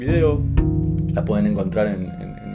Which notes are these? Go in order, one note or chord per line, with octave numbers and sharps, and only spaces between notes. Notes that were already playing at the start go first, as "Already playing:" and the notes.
G#1 D2 C#3
D#3 F3